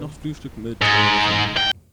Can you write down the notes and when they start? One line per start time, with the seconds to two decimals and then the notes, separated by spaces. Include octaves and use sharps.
0.81 G#2
1.57 G5